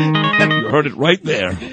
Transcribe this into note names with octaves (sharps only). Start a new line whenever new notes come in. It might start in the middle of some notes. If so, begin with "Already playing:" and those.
Already playing: D#3
G#3 D#5
C#5
D#5
D#3
D#5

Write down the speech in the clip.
You heard it right there.